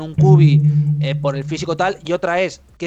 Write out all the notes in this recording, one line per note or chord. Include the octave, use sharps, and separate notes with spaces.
D3 D#3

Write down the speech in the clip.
un cubi eh, por el físico tal. Y otra es, que